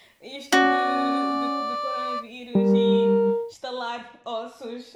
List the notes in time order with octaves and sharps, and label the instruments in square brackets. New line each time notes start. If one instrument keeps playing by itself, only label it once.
[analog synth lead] C#4 [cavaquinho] F#4 [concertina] D5
[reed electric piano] G3 [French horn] A#4